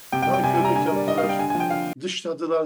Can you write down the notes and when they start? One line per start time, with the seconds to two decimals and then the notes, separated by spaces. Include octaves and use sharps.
0.12 C3 G5
0.22 G5
0.28 G3
0.34 G5
0.43 C3 G#5
0.55 G3 G#5
0.65 A#5
0.75 D3 G#5
0.86 A#4
0.92 G3 D5
1.07 D3 D#5
1.18 F5
1.23 G3
1.29 G5
1.39 D3 G#5
1.50 F3 G#5
1.60 G5
1.70 D3 F5